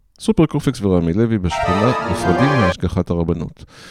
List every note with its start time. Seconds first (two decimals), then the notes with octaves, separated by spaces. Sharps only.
1.51 E5 F5 G5 A#5 E6
1.64 A4 D5 D#5 B5 D#6 E6
1.87 E4 G#5 A5 D#6 E6
2.01 E2 A#2 A#3 F6
2.20 E3 F3 B3 F5 G6
2.37 G4 C#5 D5 G5 G#5 C6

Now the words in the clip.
סופר קופקס ורמי לוי בשכונה נפרדים מהשגחת הרבנות.